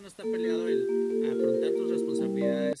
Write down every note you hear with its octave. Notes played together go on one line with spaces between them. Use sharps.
A#3 A4
F4
F4 G4
A#3
A#3 A4
G4 A#4
F4
A4 C5
F4 G4 A#4
A#3
E4
G3
C4 A#4 D5